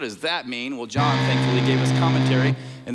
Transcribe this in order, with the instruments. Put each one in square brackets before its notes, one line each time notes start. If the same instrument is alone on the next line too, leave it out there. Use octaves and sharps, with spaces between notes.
[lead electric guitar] C3 A#4